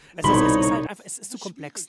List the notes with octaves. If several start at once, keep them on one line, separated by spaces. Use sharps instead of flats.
C2 B2 D3 G3 D#4 C#5 B5 C6